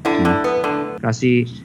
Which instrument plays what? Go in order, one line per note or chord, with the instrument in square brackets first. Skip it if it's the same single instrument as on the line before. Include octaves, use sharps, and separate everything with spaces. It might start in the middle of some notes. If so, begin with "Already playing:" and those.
[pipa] D3 [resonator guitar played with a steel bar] E4
[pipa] D3
[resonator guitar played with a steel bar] B3
[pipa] D3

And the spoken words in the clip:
Hmm. kasih